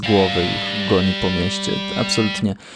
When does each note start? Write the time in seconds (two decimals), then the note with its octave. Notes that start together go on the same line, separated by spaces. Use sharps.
0.03 G3 F5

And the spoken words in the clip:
głowy ich goni po mieście. Absolutnie